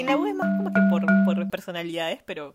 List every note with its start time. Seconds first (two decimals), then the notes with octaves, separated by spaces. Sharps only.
0.08 D4
0.42 G3
0.76 G3
1.08 G3